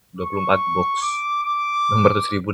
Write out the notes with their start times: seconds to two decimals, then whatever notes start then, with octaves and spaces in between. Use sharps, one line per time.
0.19 C#6
1.02 D6
1.43 D6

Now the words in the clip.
dua puluh empat box enam ratus ribu